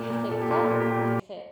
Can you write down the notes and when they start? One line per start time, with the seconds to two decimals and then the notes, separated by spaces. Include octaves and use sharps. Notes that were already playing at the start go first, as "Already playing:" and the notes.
Already playing: A#2 G4
0.10 A#2
0.30 A#2 A4
0.41 G4
0.50 A#2 F4
0.71 A#2
0.80 G4
0.90 A#2